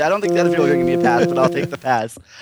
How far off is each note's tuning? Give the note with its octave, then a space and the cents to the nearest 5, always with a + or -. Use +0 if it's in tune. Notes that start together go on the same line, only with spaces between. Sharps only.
F3 -20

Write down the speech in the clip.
it. I don't think the other people are going to give me a pass, but I'll take the pass.